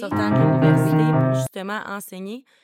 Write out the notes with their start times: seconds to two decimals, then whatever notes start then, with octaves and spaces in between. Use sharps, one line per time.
0.11 G#2
0.31 C3
0.39 D#3
0.47 C3
0.62 D#3
0.68 C3
0.76 D#3
0.92 D#3
1.13 C3